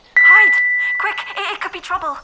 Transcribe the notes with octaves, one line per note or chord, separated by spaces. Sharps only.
B6